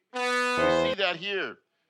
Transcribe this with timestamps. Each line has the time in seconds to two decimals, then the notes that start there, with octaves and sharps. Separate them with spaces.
0.15 B3
0.57 E2 C5